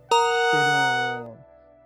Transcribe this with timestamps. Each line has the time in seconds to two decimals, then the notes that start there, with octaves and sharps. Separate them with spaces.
0.11 A#4 F#5 A#5 D#6